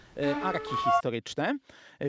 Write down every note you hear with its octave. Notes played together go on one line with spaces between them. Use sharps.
D4
A4
C#6
F5